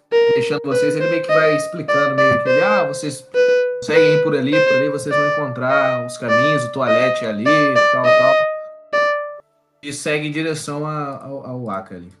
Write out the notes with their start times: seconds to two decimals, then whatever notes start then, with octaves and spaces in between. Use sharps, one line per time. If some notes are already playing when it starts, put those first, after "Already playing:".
0.12 A#4
0.71 B4
1.01 C5
1.30 D#5
1.89 D5
2.18 D5
2.47 C5
3.35 B4
3.94 B4
4.53 C5
5.11 D5
5.70 D#5
6.29 D5
6.87 D#5
7.46 D5
7.76 D5
8.05 D#5
8.93 D5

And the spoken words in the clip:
deixando vocês, ele meio que vai explicando meio que ele, ah, vocês seguem ir por ali, por ali vocês vão encontrar os caminhos, o toalete ali, tal, tal. E segue em direção a- ao, ao Aka ali.